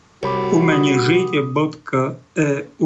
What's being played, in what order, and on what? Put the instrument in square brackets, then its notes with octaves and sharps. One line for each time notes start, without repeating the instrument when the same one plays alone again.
[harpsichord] C2 [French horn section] F#4 [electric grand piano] C#5 B5 D6
[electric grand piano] B5 D#6